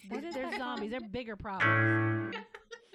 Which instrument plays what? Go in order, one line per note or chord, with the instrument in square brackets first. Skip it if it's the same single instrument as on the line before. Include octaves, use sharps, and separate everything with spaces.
[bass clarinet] A2 [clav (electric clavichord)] A3 C#4 D4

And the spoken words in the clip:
What They're, is they're that zombies. They're bigger problems. Yeah.